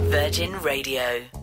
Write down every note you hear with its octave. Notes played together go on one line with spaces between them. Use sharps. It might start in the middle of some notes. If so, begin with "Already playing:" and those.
Already playing: F2 A#3 G#4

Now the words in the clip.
Virgin Radio.